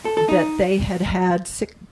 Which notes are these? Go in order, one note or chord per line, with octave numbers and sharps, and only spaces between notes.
A4
A4
D#4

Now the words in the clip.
that they had had six,